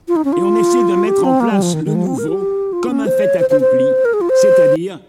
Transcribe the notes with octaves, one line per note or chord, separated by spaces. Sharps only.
F4
D#4
C#4
F4
G4
C4
A#3
G3
F3
D#3
D#3
F3
C4
A#4
G4
F4
C#4
C5
C#5
C5
C5
C5
A#4
G#4
F4
C5